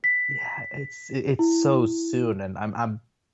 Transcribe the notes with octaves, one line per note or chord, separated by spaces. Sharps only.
B6
E4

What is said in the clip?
yeah, it's it's so soon, and I'm I'm